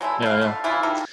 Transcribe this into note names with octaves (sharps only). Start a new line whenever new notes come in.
F#3 G#3 A3 E4
B4 F5
D3 A3
C#3 E3 E4 F4
D#4 G4 A4 A#4